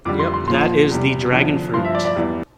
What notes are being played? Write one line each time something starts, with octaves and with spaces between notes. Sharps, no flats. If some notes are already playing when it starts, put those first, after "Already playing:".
F2 D3 G3 D6
C6
C6
A#2 F3 C6
E2 C3 G3
E2 D3 F3
G2 F3 C6
E5
D5
D5
E2 E3 G3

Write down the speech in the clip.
Yep, that is the dragon fruit.